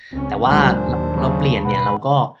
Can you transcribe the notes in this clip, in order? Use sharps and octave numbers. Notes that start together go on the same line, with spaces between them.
C#2 C4 C#4
C#2 A#2 F#3 A#3 D4 C5 G#5
D#2
C#3 F#3
B2 B4 F#5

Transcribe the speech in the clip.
แต่ว่าอืามเราเราเปลี่ยนเนี่ยเราก็